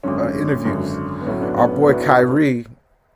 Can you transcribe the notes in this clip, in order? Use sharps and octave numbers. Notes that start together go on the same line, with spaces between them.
G#1 F#2 D3 C#4
G#1 F#2 D3
B3
B1 A2 F#3 C#4
B3 D4
B3
C#4
B1 A2 F#3 B3 D4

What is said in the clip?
uh, interviews. Our boy Kyrie